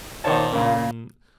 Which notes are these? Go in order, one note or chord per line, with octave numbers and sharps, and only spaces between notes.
D#3 C5 C#5 A5
A#2 C#3 A#3